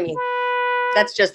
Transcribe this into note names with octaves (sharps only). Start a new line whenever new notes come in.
B4